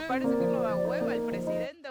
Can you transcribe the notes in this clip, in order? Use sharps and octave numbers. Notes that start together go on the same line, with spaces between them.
C4
A#3 D5
F3
F3
F3
D#4
A#3
D#4
F3
D#4 D#5